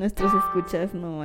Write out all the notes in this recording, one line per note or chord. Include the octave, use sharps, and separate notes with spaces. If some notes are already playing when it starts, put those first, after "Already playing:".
F3 G3 G4 A4